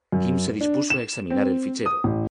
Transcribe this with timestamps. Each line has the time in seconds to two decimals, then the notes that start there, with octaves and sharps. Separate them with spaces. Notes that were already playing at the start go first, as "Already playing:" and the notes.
0.12 F#2
0.61 D4
0.90 E7
1.30 C4
1.86 D#6
2.04 A1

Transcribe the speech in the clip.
Kim se dispuso a examinar el fichero.